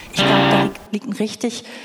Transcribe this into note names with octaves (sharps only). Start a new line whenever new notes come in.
C#3 G3